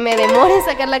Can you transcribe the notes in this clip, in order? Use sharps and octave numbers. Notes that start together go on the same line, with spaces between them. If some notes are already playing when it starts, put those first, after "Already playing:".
A#4
C5
B5
C5
A#5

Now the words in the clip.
me demore en sacar la